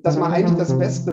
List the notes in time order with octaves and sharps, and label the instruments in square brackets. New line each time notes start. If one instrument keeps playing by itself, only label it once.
[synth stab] D3
D#3
E3
F3
F3
E3
C3